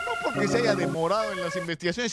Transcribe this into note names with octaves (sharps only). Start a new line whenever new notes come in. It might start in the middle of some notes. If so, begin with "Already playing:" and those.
Already playing: F5
C#3 G3 C#4 F4 D#5
C#5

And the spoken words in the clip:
No porque se haya demorado en las investigaciones,